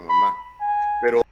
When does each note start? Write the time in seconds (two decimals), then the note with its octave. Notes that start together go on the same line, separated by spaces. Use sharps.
0.09 B5
0.61 G#5